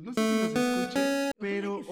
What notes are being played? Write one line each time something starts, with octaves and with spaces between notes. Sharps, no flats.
A3
B3
C#4